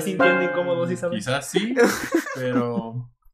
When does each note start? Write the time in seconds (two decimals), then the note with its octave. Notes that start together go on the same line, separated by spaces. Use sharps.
0.19 C#4 C5 F5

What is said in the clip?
sintiendo incómodo, ¿sí sabes? Quizás sí, pero